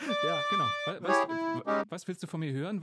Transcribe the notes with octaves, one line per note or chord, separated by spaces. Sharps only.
D5 D6
E4 G4 G#4 C#5
E4
G3 G#3 C#4 D#4 G4